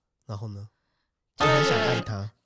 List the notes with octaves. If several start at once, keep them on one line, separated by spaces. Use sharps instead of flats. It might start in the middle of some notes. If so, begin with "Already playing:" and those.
F3 C#4 A4 A5 D#6